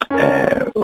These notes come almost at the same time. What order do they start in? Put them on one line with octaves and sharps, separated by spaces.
C#4 A#4 D4